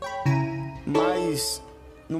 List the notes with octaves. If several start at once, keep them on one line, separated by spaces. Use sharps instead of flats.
C#5 G5 B5
C#3 E4 A#5 D#7
D#4 E4 A4 C#5 D5
A4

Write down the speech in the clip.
mas no